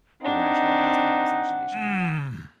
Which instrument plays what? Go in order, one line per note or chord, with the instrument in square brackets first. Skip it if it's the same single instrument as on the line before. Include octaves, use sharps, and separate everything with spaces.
[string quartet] C4 D4 [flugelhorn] D#4 [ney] F#5